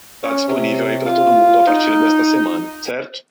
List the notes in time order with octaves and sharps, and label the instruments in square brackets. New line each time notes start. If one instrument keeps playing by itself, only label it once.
[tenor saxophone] C#4
C3
F4
D#4